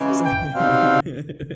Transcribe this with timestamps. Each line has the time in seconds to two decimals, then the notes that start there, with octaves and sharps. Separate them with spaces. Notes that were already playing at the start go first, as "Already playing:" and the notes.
Already playing: C#3 E3 G#3
0.23 G5
0.53 B2 G3 C4 D#4 F5